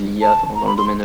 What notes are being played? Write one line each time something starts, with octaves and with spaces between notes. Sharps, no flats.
A5
A#5
B5
C6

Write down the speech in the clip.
l'IA dans, le domaine de